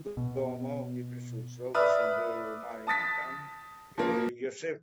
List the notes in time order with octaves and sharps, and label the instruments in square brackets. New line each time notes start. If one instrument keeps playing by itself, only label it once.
[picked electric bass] B2
[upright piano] B4 D5 E5 B5 D#6 F6
A5 D#6 A6 B6
F3 A#3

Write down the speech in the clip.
дома, он не присутствовал, потому что он был маленький там. Йосеф